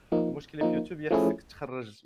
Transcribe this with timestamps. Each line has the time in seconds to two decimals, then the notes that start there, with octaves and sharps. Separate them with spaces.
0.12 F3 A#3 D#4
0.61 F3 A#3 D#4
1.11 F3 A3 C#4 E4 G#4